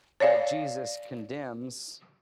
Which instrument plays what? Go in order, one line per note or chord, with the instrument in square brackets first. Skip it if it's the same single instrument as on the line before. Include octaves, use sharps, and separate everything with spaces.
[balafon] C#5 D5 F5 G#5